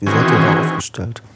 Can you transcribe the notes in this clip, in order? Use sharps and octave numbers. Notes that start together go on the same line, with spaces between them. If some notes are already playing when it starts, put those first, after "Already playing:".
D#3 E3 C4 C#4 F#4 G#4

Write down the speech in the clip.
Wie seid ihr da aufgestellt?